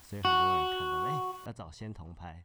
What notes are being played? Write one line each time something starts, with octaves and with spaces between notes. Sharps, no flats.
F#4